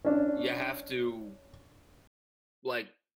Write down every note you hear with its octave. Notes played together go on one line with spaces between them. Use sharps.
C#4 D4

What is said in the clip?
you have to, like,